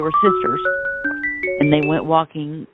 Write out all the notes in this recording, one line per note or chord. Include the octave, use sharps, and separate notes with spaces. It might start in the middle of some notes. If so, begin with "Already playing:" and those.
C#6
D6
F#4 E6
E6
C#5 F#6
F#6
D4 G6
B6
F#4 C#5 C#7
D7
G4 E7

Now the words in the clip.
were sisters. And they went walking